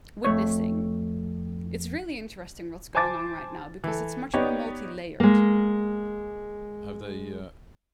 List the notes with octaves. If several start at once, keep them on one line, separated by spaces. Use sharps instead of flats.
F2 A3 C#5
C5 G#5 A5 D6 A6
E3 A4
B3 D#4 G4 C#5 D5
G#3 A#3